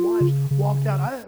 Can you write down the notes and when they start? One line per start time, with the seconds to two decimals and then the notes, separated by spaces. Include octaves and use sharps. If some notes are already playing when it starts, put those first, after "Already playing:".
Already playing: F4
0.20 C#3
0.51 C#3